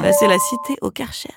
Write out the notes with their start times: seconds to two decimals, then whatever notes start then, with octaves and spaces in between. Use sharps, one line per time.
0.03 D5
0.10 A5
0.17 C6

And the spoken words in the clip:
Passer la cité au Karcher.